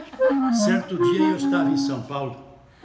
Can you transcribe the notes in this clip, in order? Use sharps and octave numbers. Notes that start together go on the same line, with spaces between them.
C5
C#4
C4
A#3
G#3
A#3
F4
D#4
C#4